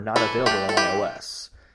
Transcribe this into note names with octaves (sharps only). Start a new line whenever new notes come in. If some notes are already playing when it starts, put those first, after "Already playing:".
E3 E4 A4
A3 D4 G4
A4
E3 G4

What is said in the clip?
not available on iOS.